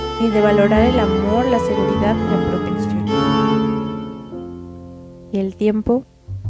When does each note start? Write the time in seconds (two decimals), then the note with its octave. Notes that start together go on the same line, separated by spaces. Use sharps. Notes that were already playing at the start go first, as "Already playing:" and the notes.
Already playing: A4
0.33 D2 D3 G#4
0.78 F2 D3 A4
1.25 F2 D3 B4
1.70 D2 C#3 A4
2.16 F2 D3 G#4
2.62 G#2
3.08 D2 C#3 A4